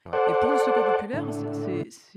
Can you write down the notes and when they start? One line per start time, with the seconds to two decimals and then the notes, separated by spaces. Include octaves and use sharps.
0.13 A4 C5 D5 F#5
1.13 A2 D3